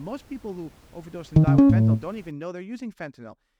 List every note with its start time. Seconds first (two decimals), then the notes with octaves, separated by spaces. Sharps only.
1.36 D#3
1.47 C#3
1.58 C#4
1.69 A2